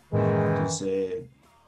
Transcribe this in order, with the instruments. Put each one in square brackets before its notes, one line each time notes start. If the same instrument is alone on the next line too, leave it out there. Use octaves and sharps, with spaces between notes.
[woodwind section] F#2 D#3 E3 [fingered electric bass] A2 A#3 [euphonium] G#3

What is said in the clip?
Entonces,